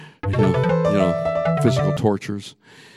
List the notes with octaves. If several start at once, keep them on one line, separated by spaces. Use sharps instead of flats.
G2
B2
C3 A4
C3 B4
F3
E3 C5
D5
E5
E5
D5
E3 E5
D3
C3
D3 D5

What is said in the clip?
you know, you know, physical tortures.